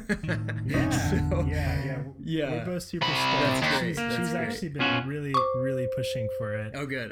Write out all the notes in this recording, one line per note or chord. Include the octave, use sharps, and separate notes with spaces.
A2 D#3
E1 G2 C3 C#4 D#4
G#1 E2 D3 B3
D2 C#3
C3 B5
D#2
A#3
B2 C#4 F4 F#4
C5 C#6 D6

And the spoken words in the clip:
Yeah, So- yeah, yeah, Yeah. We're both super stoked. That's great, She's, that's she's great. actually been really, really pushing for it. Oh, good.